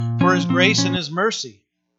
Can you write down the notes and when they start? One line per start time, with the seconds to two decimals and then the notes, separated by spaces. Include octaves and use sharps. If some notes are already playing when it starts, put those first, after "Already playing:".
Already playing: A#2
0.21 F3 C#4
0.49 A#2 C4
0.78 F3 C#4